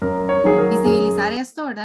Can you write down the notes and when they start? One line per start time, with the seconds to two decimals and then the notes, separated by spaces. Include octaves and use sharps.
0.02 F#2 A#4
0.29 C#5
0.44 D#3 F#3 A#3 G#4
0.58 A#4
0.85 F#2 G#4